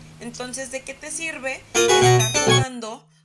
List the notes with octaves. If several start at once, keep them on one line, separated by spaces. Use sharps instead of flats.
A#3 F4 D#6
F#4 G#4 B4
B2 F#5 A#5
D#6
D4 A4
B1 G#5 C#6